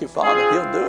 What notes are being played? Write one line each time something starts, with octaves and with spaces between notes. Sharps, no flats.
C4 F4 G#4